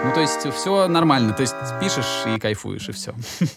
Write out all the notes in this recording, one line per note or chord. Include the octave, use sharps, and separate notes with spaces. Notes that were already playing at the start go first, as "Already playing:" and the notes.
Already playing: A#3 D#4 G4
A#5
B5
D#6
C#4 E4 G4 D#6
C#6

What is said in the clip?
Ну, то есть, все нормально. То есть, пишешь и кайфуешь, и все.